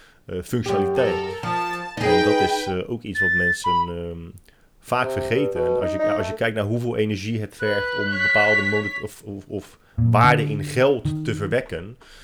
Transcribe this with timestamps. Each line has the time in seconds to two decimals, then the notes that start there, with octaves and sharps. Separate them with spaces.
0.66 F#2 G4
0.96 A4 A#4
1.43 F3 A5
1.97 D#4 G#4 B4 G5
3.15 A6
3.64 B5
5.01 C3
5.32 G2
5.55 B2
5.81 D#4
5.99 D#4
6.18 A3
7.60 B4 F#6
8.10 C#5 B6
9.98 A#2
10.24 D3
11.05 D#3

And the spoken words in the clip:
eh, functionaliteit. En dat is eh, ook iets wat mensen ehm, vaak vergeten. En als je, ja, als je kijkt naar hoeveel energie het vergt om bepaalde monet of, of, of waarde in geld te verwekken.